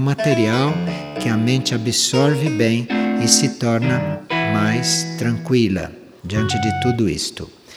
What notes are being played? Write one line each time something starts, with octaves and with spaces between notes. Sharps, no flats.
A3
E4
B4
F2
D2
B1
A#4
D#4
A3 C4 D4 F4 F#4
G2 D3 D#3 D4
E3 E4 F#4 B4
F#2 C#3 C#4 F#4
F#5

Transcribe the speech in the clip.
material que a mente absorve bem e se torna mais tranquila diante de tudo isto.